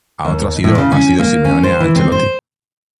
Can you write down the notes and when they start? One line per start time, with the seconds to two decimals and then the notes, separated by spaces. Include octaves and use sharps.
0.25 D#2
0.64 A2
0.78 C#3
0.92 C#4
1.19 A#3
1.45 C#4
1.64 C5
1.80 E3
1.96 C4
2.12 C5